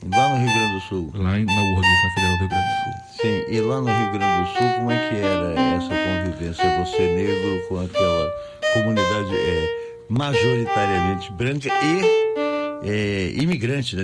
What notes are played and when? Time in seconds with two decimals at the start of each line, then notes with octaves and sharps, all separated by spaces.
0.13 G5
0.47 A5
1.49 A5
1.83 A#5
2.17 A5
2.51 G5
3.19 A#4
3.53 A4
3.87 G4
4.21 G4
4.55 F#4
4.89 D#4
5.23 D4
5.56 C4
5.91 D#4
6.59 F#4
6.93 A4
7.27 A#4
7.95 D5
8.63 D#5
8.97 C5
9.30 A#4
10.33 A#4
10.67 G4
11.69 G4
12.02 A4
12.36 D4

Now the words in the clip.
Lá no Rio Grande do Sul. Lá em, na URGS, na Federal do Rio Grande do Sul. Sim, e lá no Rio Grande do Sul, como é que era essa convivência? Você negro com aquela comunidade é, majoritariamente branca e é, imigrante, né?